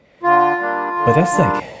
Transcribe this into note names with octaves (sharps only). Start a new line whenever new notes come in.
D3 F4
G3 A#3 D4
D3
G3 A#3 D4